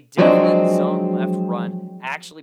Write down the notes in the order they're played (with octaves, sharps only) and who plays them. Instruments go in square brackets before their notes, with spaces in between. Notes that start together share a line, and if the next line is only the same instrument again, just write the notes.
[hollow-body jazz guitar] F3 F#3 G#3 C4 D4